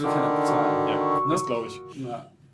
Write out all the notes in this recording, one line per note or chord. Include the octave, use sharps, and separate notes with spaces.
D3 D#3 F4 D5
F#4 A#4
C#6 E6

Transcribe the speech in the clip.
will keiner bezahlen. Ja, Ne? das glaube ich. Ja.